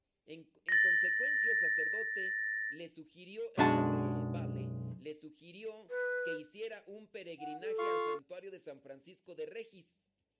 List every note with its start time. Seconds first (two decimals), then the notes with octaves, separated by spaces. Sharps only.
0.69 A6 A#6
3.58 B1 F#2 G#3 D4 F#4 A5
5.90 B4
7.40 F#5
7.62 A4
7.79 F4 F5 C#6